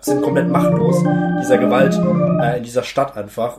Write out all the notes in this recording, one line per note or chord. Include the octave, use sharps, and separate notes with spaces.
D4 G#4
A#4
F3
D3 D5
A#4
F3
C5
D4 G5
D4
G#3 D#5
F3
D3 C5
D5
D3 D#5
G5